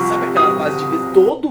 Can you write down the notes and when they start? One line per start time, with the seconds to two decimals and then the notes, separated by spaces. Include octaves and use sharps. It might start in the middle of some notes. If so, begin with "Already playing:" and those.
Already playing: C2 C3 F3 C#6
0.37 D#6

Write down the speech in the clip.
sabe aquela fase de ver todo